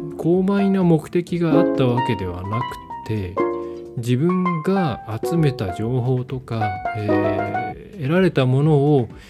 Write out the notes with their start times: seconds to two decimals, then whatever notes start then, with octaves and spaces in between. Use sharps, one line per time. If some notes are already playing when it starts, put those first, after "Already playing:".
Already playing: C#4 F4
0.59 F5
1.51 C#4 E4 G#4 C5
1.97 A#5
2.44 B5
2.53 C6
2.61 B5
2.90 A#5
3.37 D4 F4 A#4 C#5 C6
4.29 C#6
4.46 C6
4.76 G5
5.23 F#4 B4
5.68 F5
6.61 F#5
6.85 F5
7.09 D#4 F#4 B4 D#5
7.24 E5
7.39 F5
7.54 F#5